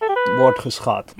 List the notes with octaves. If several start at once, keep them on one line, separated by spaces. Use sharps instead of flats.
A4
G4
B4